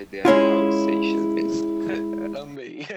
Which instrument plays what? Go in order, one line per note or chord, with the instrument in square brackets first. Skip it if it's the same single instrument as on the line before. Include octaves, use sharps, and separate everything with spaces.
[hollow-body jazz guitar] G#3 C#4 E4 F4